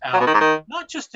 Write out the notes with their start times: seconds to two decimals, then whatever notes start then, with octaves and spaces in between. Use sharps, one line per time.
0.14 F#3
0.20 B2
0.27 D#3
0.34 G#2
0.41 D#3